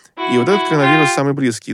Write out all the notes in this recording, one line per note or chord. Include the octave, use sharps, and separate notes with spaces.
E4 F#4
E4 F#4
F4 G4